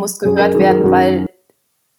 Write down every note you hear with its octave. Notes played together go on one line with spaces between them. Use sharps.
F#2 G#4
A#4
D#3 F#3 G#4
A#4
F#2 F#4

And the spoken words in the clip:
musst gehört werden, weil